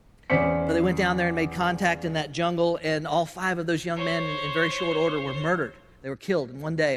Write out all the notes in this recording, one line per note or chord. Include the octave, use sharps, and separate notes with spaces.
E2 C#4 C5 D5 B6 C#7
C5 C#5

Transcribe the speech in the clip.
But they went down there and made contact in that jungle, and all five of those young men, in, in very short order, were murdered. They were killed in one day.